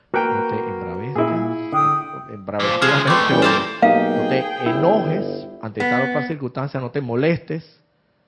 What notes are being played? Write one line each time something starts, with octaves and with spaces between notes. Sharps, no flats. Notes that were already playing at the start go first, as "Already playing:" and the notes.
A#3 F#4 B4 G5 A#5
A#2 E4 G#4
D3 G5 D#6
C#2 A#2 F3
C2 G#3 G#4 C5 F6
G#2 A3 C4 B4 D5 C6
C#3 E3 G3 G5
A#3 C4 F4 A4 C5
B1 A#3 D#4 G4 G#4 F5 G5
G1 E4
B3